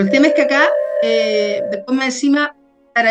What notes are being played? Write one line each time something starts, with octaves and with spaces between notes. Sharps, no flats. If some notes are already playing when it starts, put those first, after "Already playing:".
C5 D5 D#5